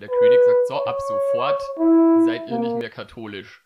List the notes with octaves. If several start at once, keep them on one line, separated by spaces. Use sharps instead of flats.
B4
C#5
E4
A#3